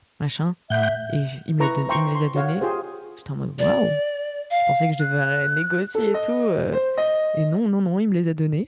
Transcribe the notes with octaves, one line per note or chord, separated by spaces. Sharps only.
A2 E5 F#5 G6
E4 B4 A#5 C#6
C5 E5 G5 A#5 C6 C#6
C6
F#4 C#5 F5 F#5
F4 G4 G#4 C5
D5
F5
F#6
A4
D#5
C5
D#5